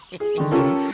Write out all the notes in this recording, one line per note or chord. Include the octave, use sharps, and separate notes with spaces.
G#4
D3 D#3
C#4 F4 G4 A4 A#4